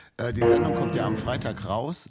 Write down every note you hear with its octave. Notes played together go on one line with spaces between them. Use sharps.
G2
A#2
G3
F3
E3
C3
A2
A2
G2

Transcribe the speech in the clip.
äh, die Sendung kommt ja am Freitag raus.